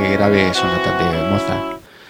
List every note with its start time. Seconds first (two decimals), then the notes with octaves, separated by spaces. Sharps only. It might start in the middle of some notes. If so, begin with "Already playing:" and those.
Already playing: C#3 E3 G#3 C#4
0.53 E3 C4 F#4
1.12 F#3 C#4 E4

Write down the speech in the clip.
que grabe sonatas de Mozart.